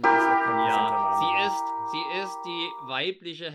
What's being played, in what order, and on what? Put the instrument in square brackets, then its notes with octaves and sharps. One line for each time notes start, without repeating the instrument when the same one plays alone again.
[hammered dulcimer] E4 G4 A#4